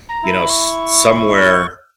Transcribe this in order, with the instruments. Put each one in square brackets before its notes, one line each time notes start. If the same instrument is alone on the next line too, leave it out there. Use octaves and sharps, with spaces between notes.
[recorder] A#5
[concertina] E4
[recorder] B5
C#6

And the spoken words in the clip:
you know, somewhere